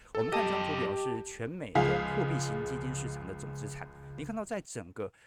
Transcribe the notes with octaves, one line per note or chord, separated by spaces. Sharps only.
A4
F#2 G4 D#5 A5
C#2 F3 G#3 G#4 F5 B6